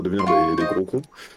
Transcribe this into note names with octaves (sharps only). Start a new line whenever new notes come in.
C6
F4 C#6
C5 D#5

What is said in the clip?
devenir des, des gros cons.